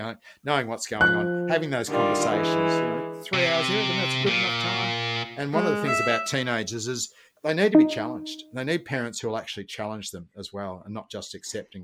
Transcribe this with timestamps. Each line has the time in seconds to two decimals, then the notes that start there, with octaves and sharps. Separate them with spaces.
1.01 F3 F#6
1.88 D3 D#3 G3 F4
2.29 E3 G#3
3.33 C3
4.27 A#2
5.53 G#3
5.87 E5
7.75 D#4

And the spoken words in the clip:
knowing what's going on, having those conversations. You know, three hours, you reckon that's a good enough time? And one of the things about teenagers is they need to be challenged. They need parents who will actually challenge them as well and not just accept and